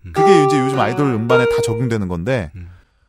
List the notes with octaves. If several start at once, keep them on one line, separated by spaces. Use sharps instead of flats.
G4
F#3
A#4